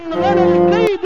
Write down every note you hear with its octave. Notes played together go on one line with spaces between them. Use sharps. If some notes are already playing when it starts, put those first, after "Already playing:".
G2 F3